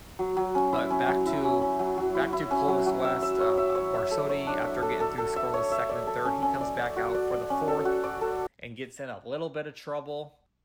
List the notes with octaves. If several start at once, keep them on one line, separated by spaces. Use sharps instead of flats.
F#3
F#3
C#4
E4
C#4
F#3
E4
C#4
C#4
F#3
F#3
E4
E4
C#4
F#3
F#3
E5
E5
C#5
E5
C#5
E5
A4
C#5
D4
E5
A4
A4
A4
E5
C#5
E5
D5
A4
C#4
C#4
D5
D5
F#4
D5
D5
C#4
A4
F#4
D5
A4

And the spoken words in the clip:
But back to back to Clovis West, uh, Barsotti after getting through scoreless second and third, he comes back out for the fourth and gets in a little bit of trouble.